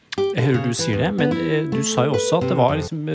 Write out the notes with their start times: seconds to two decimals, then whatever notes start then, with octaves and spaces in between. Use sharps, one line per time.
0.18 G4
0.38 D3
0.54 C#3
0.79 E3
0.93 E2
1.18 B3
1.31 E4
1.72 A3
2.14 B4
2.41 C3
2.68 F2